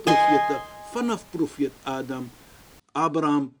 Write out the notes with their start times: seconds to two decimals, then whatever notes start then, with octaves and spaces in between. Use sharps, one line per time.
0.07 D#5 G#5 C6